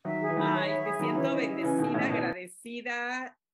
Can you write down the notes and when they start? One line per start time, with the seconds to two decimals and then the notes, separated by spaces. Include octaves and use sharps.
0.05 D#3 F#3 E5
0.21 G#4
0.29 E3
0.37 D#3 F#3 B5
0.53 C#5
0.69 E5
0.84 G#4
0.99 D#3 F#3 B5
1.15 C#3 E3 C#5
1.32 D#5
1.47 E4
1.63 C#3 E3 G#5
1.78 B2 D#3 A4
1.94 A2 C#3 D#5
2.10 B2 E4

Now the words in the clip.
Ay, me siento bendecida, agradecida,